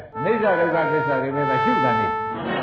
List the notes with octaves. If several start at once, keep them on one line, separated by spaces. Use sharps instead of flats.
A4
B4
A#4
A4